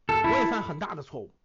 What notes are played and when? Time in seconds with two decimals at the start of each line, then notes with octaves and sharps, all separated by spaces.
0.09 A4
0.24 E4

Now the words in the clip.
我也犯很大的错误。